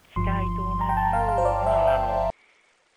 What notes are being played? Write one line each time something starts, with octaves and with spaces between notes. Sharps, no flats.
G1 G2 F3 C6
A#5
G5
A5
F5
F5
C5
D5
E5
G5